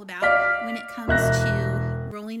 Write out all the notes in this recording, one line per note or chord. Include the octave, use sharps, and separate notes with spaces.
D5 F5 F6 B6
E1 E5 F#6 A#6